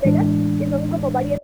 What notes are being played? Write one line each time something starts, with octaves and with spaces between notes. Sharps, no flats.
A2 E3 G#3 D4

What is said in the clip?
Vegas que son como varias